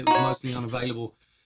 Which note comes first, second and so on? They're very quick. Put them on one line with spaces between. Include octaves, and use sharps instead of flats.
D#4 F#4 C#5 B4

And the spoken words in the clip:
It was mostly unavailable.